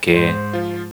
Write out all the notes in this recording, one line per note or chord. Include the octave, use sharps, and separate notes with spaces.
G#2 C5
F3 F4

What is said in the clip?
que